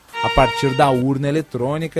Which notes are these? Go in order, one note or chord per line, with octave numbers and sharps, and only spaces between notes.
A#4 A#5